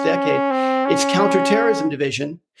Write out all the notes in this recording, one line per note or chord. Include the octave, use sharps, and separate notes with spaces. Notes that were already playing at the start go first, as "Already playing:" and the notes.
Already playing: C#4
C4
C#4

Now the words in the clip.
decade, its counterterrorism division